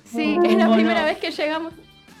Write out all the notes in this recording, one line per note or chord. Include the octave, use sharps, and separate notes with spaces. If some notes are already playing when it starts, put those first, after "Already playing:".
A#3
G#3
F4
A3